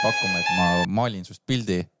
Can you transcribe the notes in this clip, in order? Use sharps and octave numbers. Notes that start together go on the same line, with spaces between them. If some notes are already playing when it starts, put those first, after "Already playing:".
Already playing: G#5
A5